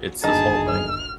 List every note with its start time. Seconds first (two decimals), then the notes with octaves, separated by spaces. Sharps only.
0.24 G1 D#2 D#3 D4 D#4 G#4 A5
0.69 F6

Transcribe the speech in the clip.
It's this whole thing.